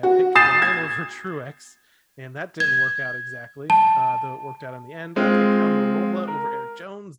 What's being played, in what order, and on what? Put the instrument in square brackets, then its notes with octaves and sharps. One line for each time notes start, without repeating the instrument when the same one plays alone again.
[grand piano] F#4
D#6 G6 A6 C7 E7
G#6
[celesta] G#6
A5
[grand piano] G#3 C4 F4
A#4